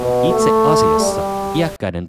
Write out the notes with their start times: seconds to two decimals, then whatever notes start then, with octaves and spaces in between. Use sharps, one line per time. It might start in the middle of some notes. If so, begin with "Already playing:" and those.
Already playing: B2
0.30 A3
0.99 G3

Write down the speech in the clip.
Itse asiassa iäkkäiden